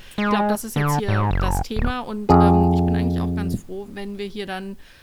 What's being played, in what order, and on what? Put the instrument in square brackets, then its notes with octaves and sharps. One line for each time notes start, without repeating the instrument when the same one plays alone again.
[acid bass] G#3
D3
G#2
F#1
D1
[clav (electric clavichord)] F2 G#4